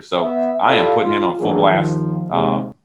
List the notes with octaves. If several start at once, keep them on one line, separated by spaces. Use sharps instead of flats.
B3 E5
E4 F4 G4 A4 D5 F5
F4
A2 E3 F#3 A#3 D4 G#4
D#2 D#3 F3
D#2 C3 G#3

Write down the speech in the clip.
So I am putting him on full blast. Um,